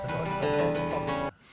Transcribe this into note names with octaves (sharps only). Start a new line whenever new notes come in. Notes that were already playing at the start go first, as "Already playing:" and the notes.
Already playing: G3 G4
E2 B4
G3
B4
D3
B4
E2
E2 B4
G3
C#3 C#4